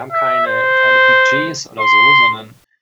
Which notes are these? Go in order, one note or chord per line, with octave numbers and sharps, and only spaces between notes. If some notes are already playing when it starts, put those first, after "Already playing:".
E5
C5
C6